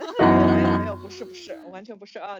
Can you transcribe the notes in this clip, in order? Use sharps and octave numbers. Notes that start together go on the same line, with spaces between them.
F#2 E3 B3 D#4 F#4